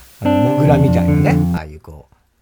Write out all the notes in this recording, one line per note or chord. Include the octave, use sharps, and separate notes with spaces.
C4 D4
C3
E2
F2
D3
F2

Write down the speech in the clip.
あの、モグラみたいなね。ああいうこ